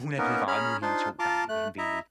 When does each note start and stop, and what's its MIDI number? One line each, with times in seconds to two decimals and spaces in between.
0.18 0.43 58
0.18 0.43 59
0.18 0.43 61
0.18 0.43 63
0.18 0.43 70
0.18 0.43 71
0.47 0.77 61
0.47 0.77 68
0.47 0.77 73
0.47 0.77 82
0.47 0.77 83
0.47 0.77 89
0.82 1.09 62
0.82 1.09 63
0.82 1.09 65
0.82 1.09 72
0.82 1.09 77
0.82 1.09 84
1.19 1.44 65
1.19 1.44 81
1.19 1.44 82
1.19 1.44 84
1.19 1.44 86
1.49 1.68 57
1.49 1.68 90
1.78 1.99 64
1.78 1.99 75
1.78 1.99 76
1.78 1.99 82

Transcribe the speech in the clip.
Hun er blevet vraget nu hele to gange? Han vil ikke